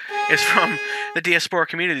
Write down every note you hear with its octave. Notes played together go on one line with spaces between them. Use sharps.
G#4 G#5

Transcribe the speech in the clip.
is from the diaspora community.